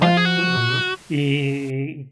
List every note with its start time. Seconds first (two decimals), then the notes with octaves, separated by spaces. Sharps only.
0.02 F3 F4
0.17 G#4
0.25 F#4
0.57 A#2
0.69 B2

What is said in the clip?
más. ¿no? Y